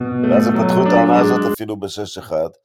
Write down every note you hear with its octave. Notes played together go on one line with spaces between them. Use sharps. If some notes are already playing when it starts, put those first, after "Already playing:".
Already playing: B2
A3
F#3
D4
G#3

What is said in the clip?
ואז הם פתחו את העונה הזאת אפילו ב-6-1.